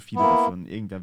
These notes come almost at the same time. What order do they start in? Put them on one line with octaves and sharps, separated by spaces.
B3 E4 A#3